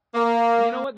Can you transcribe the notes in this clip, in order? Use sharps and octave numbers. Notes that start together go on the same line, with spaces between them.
A#3